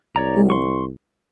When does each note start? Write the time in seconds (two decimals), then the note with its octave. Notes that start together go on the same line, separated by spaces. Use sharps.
0.16 C2 C#5 D5 A#5
0.50 C6 C#6